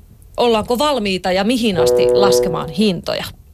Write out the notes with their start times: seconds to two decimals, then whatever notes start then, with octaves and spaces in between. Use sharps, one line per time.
1.78 B2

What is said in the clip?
ollaanko valmiita ja mihin asti laskemaan hintoja?